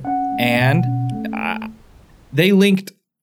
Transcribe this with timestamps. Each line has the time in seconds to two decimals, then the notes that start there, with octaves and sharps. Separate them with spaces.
0.04 C#4 F#5
0.32 A3
0.58 B2
0.85 C#4
1.12 A3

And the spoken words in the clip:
and uh, they linked